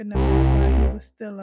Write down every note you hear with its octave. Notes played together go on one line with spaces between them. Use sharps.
C2